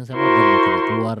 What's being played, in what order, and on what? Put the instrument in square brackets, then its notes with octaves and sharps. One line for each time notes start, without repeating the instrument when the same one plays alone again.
[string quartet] E4 F#4 A#4 C5 C6 C#6